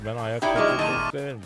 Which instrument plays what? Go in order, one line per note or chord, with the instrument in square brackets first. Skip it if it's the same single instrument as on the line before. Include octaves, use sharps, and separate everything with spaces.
[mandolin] D#4 E4 D5 [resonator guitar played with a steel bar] G4
[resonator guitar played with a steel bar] D3 F#3 G#3 [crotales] C#6 D6 F6
[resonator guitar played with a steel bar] A#2 D#3 [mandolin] A5 [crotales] E6 D#7